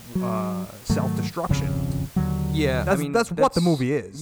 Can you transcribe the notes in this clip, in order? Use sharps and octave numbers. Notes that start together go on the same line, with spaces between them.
F#3
G#2 D#3 F#3 A3
D#1 G#1 F2 C#3
D#2 D3 F#3